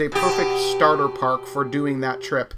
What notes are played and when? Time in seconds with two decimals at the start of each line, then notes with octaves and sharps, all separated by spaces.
0.12 B2 G4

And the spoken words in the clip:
a perfect starter park for doing that trip